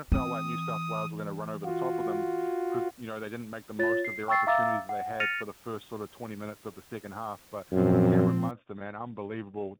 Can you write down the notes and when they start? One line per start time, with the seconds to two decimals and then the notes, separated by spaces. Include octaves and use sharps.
0.12 E3 C4 D#6
1.65 F4 F#4
3.79 F4 C#5 A6
4.05 C7
4.28 G5 C#6 E6 A6 C7
4.47 E5 F5 A#5 D6 E6 A6
4.89 F#5
5.20 F6 A6 A#6 C#7 D#7 F7
7.72 F#2 A#2 F3 C4